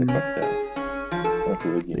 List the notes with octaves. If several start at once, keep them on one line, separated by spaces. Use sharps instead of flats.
C#4
G#4
C#4
F3
A4
B2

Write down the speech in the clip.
bych fakt chtěl. Tak uvidíme.